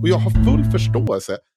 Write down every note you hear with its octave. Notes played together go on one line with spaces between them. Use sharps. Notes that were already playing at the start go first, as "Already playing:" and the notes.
Already playing: A2
A2